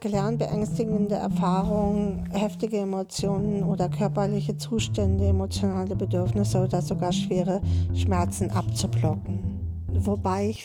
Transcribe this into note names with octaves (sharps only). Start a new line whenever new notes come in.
D3
E3
D3
E3
G3
F3
D3
E3
D3
E3
E3
D3
A2
F2
F2
G2
A2
A#2
A2
C3
D3
E3
G3
E3
F2
F2
G2
A2
A2
A2
A#2
G2
G2
E2
F2
G2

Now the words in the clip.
gelernt, beängstigende Erfahrungen, heftige Emotionen oder körperliche Zustände, emotionale Bedürfnisse oder sogar schwere Schmerzen abzublocken. Wobei ich